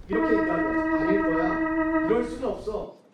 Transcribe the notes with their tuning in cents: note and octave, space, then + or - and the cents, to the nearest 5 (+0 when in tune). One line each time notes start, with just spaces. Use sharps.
D#4 +45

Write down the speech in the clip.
이렇게 이야기하죠. 아닐 거야. 이럴 수는 없어.